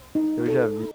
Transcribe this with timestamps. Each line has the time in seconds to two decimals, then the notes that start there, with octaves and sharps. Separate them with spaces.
0.15 D#4
0.48 A4 C#5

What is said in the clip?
eu já vi.